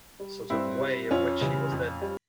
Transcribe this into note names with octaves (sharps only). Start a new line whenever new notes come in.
G3
G2 C4 E4
G3
F2 C#4 F4
C#3 E3 G3
F2
G3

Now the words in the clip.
sort of way in which he was then